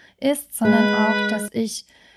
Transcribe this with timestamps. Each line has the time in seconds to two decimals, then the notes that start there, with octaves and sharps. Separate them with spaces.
0.65 G#3 B4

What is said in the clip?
ist, sondern auch, dass ich